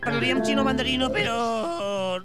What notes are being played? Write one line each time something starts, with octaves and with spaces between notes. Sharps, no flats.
G#6
F4
A3
D2
C5